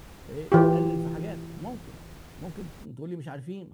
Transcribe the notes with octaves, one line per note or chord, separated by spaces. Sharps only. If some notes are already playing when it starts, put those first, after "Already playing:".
E3 F4 G4